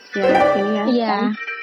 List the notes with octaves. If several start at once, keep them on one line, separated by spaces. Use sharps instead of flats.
C5
D#4
G5
D5